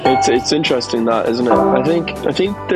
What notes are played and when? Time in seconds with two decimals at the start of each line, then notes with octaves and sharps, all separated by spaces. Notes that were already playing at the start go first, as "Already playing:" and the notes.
0.05 G5
1.51 G3 E4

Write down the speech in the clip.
It's it's interesting that, isn't it? I think I think